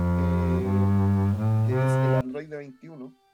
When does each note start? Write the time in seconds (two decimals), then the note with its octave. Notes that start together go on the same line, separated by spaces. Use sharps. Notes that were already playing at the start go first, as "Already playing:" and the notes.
Already playing: F2
0.64 G2
1.36 A2
1.74 C3